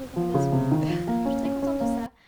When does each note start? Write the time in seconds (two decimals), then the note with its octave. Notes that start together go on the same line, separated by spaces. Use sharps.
0.16 F3
0.34 C#3
0.52 C3
0.71 D#3
0.89 F3
1.08 A#3
1.25 C#4
1.45 C#4
1.62 C#4
1.80 A#3